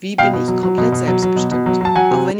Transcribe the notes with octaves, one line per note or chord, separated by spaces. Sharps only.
B2 F5 G5
B2
F#3
F#3
B2
B2
F#3
F#3
B2
B2
F#3
F#3 A5
F#3 F#5 G#5
C3